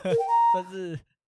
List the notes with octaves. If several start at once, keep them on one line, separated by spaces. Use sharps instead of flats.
A#4
G5
A#5